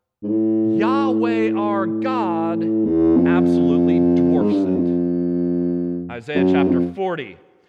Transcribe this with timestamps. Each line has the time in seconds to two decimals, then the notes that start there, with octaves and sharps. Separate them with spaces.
0.23 G#2
0.28 A2
2.84 E2
3.16 F2
4.39 G#2
4.52 G2
4.64 F#2
4.76 F2
6.35 F#2
6.68 F2